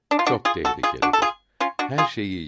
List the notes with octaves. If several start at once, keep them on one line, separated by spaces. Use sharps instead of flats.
D4
F4
D4 F#4
F4 G#4
F#4 A4
F4 G#4
D4 F#4
A4
F4 G#4
C#4 F4
D4 F#4
F4 G#4